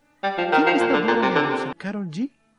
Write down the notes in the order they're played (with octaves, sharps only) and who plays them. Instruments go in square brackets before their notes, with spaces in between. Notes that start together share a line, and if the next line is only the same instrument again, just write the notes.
[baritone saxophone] G3
F3
D#3
F3
A#2
D3
A#2
C3
D3
C3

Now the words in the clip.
¿Quién está dura y abusa? ¿Carol G?